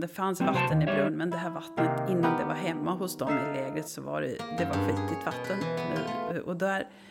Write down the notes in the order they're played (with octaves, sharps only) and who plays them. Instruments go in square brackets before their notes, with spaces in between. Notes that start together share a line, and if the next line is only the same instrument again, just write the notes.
[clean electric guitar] F#3 G3 B3 C4
C2 F#3 C5 G5 A5
D#2 D#3
G3 C#5 E5
[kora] E4
C3 D#3 A#3 A#4
B3 G4 A#4
D#4 A4 E5 F5
[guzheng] A#3
F#2
G2
G#4
C#5
B2
B4
E3
B3
F4
A3